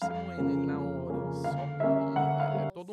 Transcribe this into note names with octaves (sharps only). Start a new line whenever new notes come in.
F2 F5
C#3 F3 A#3 C#4
F2
C#3 F3 A#3 C#4
D3 F5
G3 A#3 C#4 E5
D3 F#5
F5
G3 A#3